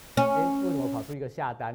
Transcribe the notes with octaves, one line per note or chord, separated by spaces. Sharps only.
C#4